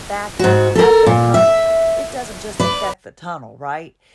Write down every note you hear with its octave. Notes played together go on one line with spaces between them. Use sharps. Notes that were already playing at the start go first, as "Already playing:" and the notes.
G#2 F#4
A4 A#4
A#2
E5
B4 D5